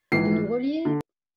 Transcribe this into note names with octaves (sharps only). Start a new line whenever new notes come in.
A#1 G#2 E3 C7
D3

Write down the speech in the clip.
de nous relier,